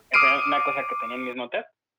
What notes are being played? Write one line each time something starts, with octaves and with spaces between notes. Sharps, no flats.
D6 D#6 F6 C7 D7 D#7